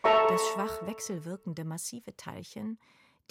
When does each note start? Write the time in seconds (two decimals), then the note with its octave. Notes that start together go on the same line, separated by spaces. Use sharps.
0.04 A4 E5 A#5 C#6